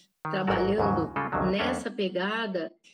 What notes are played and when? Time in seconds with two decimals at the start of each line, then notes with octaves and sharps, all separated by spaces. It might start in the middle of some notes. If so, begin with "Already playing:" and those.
0.25 D#3
0.47 A1 G#2 F#3 F#4 A#4 D5
0.78 D#2 G#2 C#3 F#3
1.16 C#3 G3 G#3 F4 A4
1.32 C2 F2 D3 D#3 F#3
1.58 F2 C#4 D4 A4 F#5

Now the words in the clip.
trabalhando nessa pegada,